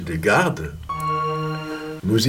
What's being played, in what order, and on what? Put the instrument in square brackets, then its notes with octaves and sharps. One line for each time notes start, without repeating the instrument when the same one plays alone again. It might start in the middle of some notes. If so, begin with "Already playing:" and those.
[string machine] D#3 F6 [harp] C#6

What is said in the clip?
de garde nous